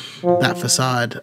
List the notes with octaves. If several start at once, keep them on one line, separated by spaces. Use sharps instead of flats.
F3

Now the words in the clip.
that facade.